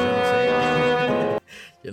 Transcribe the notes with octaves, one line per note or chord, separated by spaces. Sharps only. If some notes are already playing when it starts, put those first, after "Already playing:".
Already playing: F#2 C#3 F#3 B3
D#2 D#3 G#3
A2 F3 G#3